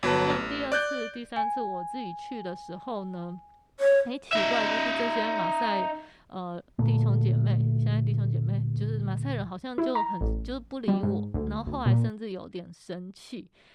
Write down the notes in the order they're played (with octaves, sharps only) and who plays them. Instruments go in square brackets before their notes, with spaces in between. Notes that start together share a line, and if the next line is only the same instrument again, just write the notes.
[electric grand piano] G1 F#3 B4 A5
A1
D5 F#6 G6
[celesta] G#5
[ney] C#5
[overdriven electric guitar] D#4 E5
[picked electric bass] D2 A#2 A3
[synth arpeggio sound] E4
A#5
A1
G3
G#2
D2
D2
A#2